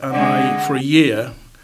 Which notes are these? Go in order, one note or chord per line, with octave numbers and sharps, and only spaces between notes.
D3 G#3 F#5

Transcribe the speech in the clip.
And I, for a year,